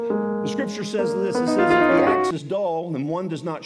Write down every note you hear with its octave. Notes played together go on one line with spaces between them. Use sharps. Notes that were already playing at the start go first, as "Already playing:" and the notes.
Already playing: A#3
G#3
A#3
B3
D#4
F4
F4
D#4
C#4
F4
F#4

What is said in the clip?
The scripture says this it says, If the axe is dull and one does not